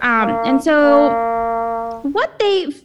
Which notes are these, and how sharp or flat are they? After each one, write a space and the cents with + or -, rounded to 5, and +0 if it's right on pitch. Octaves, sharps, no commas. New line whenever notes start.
A#3 -30
A#3 -25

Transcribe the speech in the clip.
Um, and so, what they